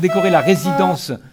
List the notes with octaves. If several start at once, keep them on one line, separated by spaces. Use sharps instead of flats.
E5
C#4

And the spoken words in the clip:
décorer la résidence